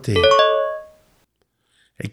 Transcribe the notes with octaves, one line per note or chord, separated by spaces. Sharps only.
A4
C#5
C#6
D#5